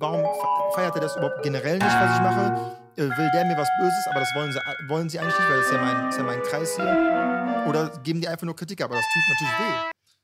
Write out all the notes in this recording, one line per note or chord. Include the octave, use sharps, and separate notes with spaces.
G#4
D5
G#5
B5
D5
D6
C#5
C5
A4
A#2 F#4
F#5 F6 G#6 C7
F#6 C#7
G4 D5
C4 D#5
G#3 B4
E4 E5 F5
F#3 B3
A#3 D5
A5
E4